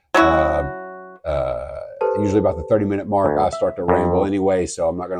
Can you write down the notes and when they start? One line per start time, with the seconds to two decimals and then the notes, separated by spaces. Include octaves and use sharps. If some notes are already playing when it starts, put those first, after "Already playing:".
0.14 F#3 C#4 E4 F#4
2.01 G4 A4 B4 C5 A5
3.24 D2
3.53 E5
3.88 F2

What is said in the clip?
Uh, uh, usually about the 30 minute mark, I start to ramble anyway, so I'm not going